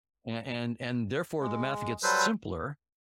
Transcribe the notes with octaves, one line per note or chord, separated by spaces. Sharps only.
G#3
F#3 G3 A4 B4 C5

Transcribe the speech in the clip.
and, and, and therefore the math gets simpler,